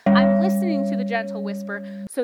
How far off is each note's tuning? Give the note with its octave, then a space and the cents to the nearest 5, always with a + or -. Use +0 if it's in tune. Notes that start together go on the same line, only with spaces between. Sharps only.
G3 +25 C#5 +0